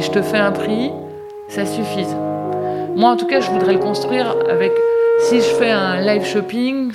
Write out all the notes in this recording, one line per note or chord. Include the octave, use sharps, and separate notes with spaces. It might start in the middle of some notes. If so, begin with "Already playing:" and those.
Already playing: F#2 D#3
G#4
G#4
G#2 D#3
F#4
F4
F2 C#3 F#4
G#4
A#4
F2 C#3
F#4